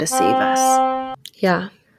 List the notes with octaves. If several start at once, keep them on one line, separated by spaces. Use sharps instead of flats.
C4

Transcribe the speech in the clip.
to save us. Yeah.